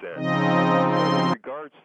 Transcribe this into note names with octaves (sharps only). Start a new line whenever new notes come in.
C#3 F3 C4 D#4 D#5
C6